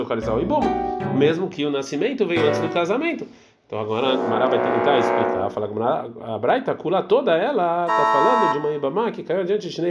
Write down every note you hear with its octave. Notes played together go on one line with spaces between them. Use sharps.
C2 B2 C#5
A#1 D#4 F#4 G4 G5
A2 C#3 G3 G#3
A2 C#3 D4 F#4 G4 A#4 B4
B1 F#2
A3 E4 A#5